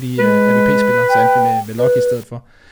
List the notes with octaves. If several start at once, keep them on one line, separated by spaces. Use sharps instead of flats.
G#3 B4
G5
B4